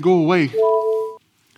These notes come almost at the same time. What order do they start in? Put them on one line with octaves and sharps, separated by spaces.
A4 E5 B5